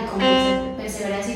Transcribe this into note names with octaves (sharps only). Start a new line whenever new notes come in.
C4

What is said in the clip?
y con perse- perseverancia